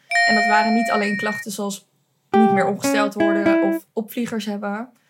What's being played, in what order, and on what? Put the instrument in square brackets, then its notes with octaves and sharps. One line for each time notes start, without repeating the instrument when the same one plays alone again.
[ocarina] F5 [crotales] A#6 D7
[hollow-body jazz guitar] G4
C#4
E4
E4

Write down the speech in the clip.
En dat waren niet alleen klachten zoals niet meer ongesteld worden of opvliegers hebben.